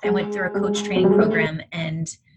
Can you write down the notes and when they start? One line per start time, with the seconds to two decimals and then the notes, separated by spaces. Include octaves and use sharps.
0.04 G#3
0.54 G3
0.62 G#3
0.96 F#3
1.04 G3
1.11 G#3
1.18 A3